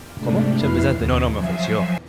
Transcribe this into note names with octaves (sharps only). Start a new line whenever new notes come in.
G#2 C3 A3 D4
F2 B2 E4 B4 F6 C7
D#2 C#3
F3 F#3 E5 G#5 C7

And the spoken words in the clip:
¿Cómo? Ya empezaste. No, no, me ofreció.